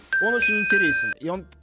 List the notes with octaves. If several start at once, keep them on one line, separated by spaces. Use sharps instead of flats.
G6
D#7
G6